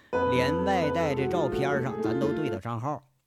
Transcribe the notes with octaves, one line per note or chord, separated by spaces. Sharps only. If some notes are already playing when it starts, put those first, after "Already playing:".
F2 B4
F2
F2
F2 B4
A4
G#3
F#4
F3
F4
A3 F#4
A4
A3
G#4
A3
F4
A3 F4